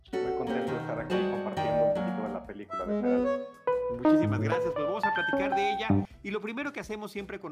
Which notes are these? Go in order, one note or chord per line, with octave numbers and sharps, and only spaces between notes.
C#4 F#4 A4
A#3 C4 C#4 G4 C5
B2 D#3 C5
G3 G#3 F#4 G#4 C5 A5
A2 D#3 D5 D#5 G5
F#3 G#3 A#3
E5
G#3
B3
C#5
B4
D#4
G#2
A2
B4
D5
A5
G6
C#4
G5
G2